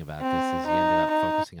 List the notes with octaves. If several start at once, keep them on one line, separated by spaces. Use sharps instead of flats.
C4
D#4
D#4